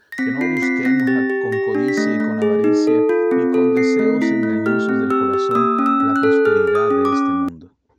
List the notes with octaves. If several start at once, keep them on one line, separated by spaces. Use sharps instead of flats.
A#6
C4 B6
F4 C7
C7
C4 B6
C4 A#6
A#6
G4 A6
G4
G4 A#6
D4
B6
A3 A#6
A3
G#4
D#4
A4
F4
C4
A4
C4 C7
A3
E4 B6
A3
G4 F6
C4
G4 E6
G4
E6
A#3 D#6
C#4
E6
C#4
F#6
A4
G#4 F6
G#4
D#6
C#4
D6
C#4